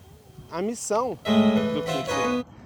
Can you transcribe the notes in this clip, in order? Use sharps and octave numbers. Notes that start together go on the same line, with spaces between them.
A2 G#3 E5
E3
F4 C5 E5 F#5 B5
C#4 D#4 F4 B4 C#5
B3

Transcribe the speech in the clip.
a missão do Quinto Senhor,